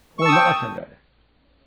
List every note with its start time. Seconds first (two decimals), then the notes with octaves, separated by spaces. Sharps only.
0.18 C#6
0.22 E6
0.25 A5
0.29 D#6
0.32 G5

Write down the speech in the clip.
والمرأة كذلك.